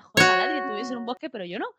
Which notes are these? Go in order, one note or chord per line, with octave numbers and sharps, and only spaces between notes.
F#4 C#5